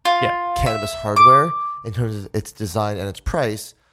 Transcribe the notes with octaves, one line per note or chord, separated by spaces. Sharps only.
F4
E5
D6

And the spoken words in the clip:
Yeah. cannabis hardware in terms of its design and its price.